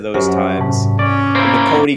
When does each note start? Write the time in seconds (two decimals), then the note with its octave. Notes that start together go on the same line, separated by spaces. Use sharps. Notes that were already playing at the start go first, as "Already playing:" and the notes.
0.14 F#2 G4 C5
0.58 G#2 C3
0.99 C#4 D5
1.35 A#3 E4 C5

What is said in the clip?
those times. And the Cody